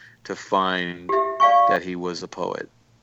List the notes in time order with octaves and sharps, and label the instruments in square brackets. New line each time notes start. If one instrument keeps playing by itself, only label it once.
[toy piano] G4 E5
D5 F5 G#5 C#6